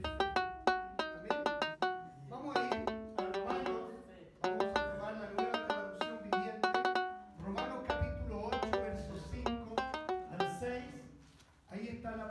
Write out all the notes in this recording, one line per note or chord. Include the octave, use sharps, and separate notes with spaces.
D#4
G4
F#4
F#4
D#4
D4
D4
D#4
F#4
F#4
A3
A3
F#3
G3
F#3
F#3
F#3
G3
D4
F#4
D#4
D4
D#4
F#4
F#4
F#4
F#4
F#4
D#4
D4
C4
A3
G3
A#3
C4
D#4
F#4
G4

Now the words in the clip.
fe. Amén. Vamos a ir a Romanos, vamos a tomar la nueva traducción viviente, Romanos capítulo 8, versos 5 al 6. Ahí está la